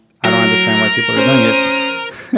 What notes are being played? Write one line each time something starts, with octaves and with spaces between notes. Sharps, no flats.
F#3 A#4
C#4 C5 D#6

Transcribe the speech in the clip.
I don't understand why people are doing it.